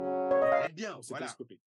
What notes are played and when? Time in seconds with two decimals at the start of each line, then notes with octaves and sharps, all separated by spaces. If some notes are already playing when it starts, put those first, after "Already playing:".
Already playing: C#3 F#3 C#4 F#4
0.31 C#5
0.42 D#5
0.52 F5